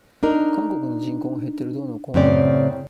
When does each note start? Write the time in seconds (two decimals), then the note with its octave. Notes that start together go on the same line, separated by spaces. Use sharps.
0.23 D4 D#4 A#4
2.14 F#2 A2 C#3 C4 C#4 D5